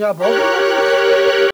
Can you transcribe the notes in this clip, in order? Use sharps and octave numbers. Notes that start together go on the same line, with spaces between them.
G4 A#4 C#5 F#6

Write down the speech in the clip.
y'all both be looking good? Yep.